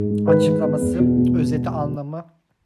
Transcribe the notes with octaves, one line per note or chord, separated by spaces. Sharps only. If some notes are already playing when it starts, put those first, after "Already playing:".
Already playing: G#2 G#3
G#3
D#3 B4
D#3
B3
E2
B2
B2